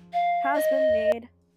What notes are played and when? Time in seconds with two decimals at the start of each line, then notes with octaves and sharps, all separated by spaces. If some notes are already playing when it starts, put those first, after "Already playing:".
0.13 F5
0.54 D#5